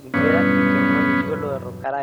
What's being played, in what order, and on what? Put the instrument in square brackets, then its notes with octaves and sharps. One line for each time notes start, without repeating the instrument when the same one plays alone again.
[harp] B1 E2 G2 [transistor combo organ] B3 C#4